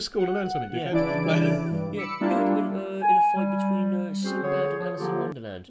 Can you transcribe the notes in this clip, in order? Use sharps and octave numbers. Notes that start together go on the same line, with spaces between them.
F#5
C#3 E3 D4 E4 D5 D7
G2
B5 D6 E6 C#7
G3 A#3 D4 E4 F4
G#5
G3
C4 C#4 F#4 G#4 C5
D3 G#4 C#5
F3
D3 F3 F#3 A#3 F4 G4